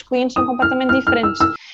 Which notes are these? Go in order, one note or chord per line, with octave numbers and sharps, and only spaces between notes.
D#6
F6
F6
F6
E6
E6